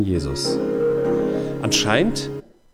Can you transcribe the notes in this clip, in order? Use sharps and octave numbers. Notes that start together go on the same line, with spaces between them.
C#3
F4
F3 G#3 C4 D#4 A#4
C5
C#3 A#4
C5
C#5
F3 G#3 C4 D#4 C5
C#5
C#3 D#5
G#3 D#4